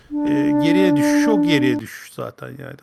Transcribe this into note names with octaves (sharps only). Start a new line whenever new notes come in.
D4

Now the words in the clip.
E, geriye düşüş o geriye düşüş zaten yani.